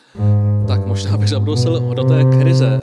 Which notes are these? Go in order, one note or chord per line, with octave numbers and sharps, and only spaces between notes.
G#2
G2
G#2
B2
C3